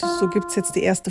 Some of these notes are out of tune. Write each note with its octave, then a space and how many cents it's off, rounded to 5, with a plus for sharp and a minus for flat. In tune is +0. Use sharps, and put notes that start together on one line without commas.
F4 -15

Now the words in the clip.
so gibt es jetzt die erste